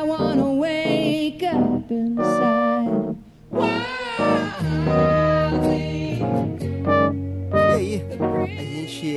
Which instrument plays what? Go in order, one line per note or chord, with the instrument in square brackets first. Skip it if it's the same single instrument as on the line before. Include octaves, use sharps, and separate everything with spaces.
[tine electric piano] F2 D3 G3 A#3
C#3 E3 A3
E2 B2 G3 B3 D#4
[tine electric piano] D#3 F#3 A#3 [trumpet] D5
[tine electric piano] D#3 F#3 A3
A2 F#3 B3 E4 G#4
[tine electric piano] G#2 D#3 F#3 A#3 D#4 [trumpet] D5
[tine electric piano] F#2 D#3 F#3 B3 [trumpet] D#5
[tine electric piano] D#3 F#3 B3 D#4
F#2 C#3 F3 A#3 C#4
[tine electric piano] F#2 D#3 G#3 C#4 [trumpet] D5
[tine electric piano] D#2 D3 G3 [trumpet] D#5
[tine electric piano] D#3 F#3 A#3 D#4 F#4